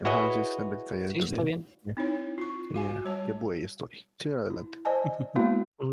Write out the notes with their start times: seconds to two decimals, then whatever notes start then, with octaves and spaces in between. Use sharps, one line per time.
0.05 E4 F#4 G#4 B4 C#5 D#5
1.97 C4 D#4 E4 C#5
2.38 F4 C#6
2.74 F#4 F5 G#5
3.05 G3 C#5 A5
4.50 E4
4.85 C5 D5 D#5 G#5 A5
5.35 G#3 A#3 B3 E4 F#4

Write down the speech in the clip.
Ajá, sí, está en vertical. ya Sí, entendí. está bien. Sí, ya. Qué buey estoy. Sigue adelante. Un